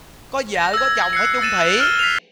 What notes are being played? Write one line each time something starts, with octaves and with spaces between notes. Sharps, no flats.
A#6
E6 G#6
F#6 C7 C#7
E6 A6 D#7 E7
F6 G7
B6 C7 F7